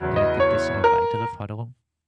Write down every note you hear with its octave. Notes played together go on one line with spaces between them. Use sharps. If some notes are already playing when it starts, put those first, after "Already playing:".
Already playing: E2 C#3 F#3
D#5
C#5
A#4